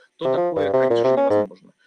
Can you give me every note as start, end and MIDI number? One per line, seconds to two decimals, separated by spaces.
0.25 0.35 48
0.37 0.49 53
0.57 0.72 43
0.73 0.85 48
0.90 1.01 46
1.04 1.16 48
1.17 1.28 61
1.30 1.41 44